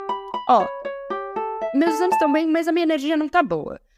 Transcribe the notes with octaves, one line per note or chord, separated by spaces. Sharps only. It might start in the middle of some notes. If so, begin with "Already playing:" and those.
Already playing: G4
B5
B5
C#5
C#5
G4
A4
E5
A4
A5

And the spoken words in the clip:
ó, meus exames estão bem, mas a minha energia não tá boa.